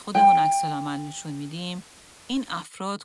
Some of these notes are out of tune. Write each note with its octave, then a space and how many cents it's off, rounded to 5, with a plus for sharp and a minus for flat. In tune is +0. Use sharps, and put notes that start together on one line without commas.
G5 +20